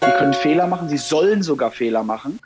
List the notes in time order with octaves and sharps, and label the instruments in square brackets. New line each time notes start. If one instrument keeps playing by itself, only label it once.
[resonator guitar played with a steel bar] F#4 C#5 F5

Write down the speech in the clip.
Die können Fehler machen, sie sollen sogar Fehler machen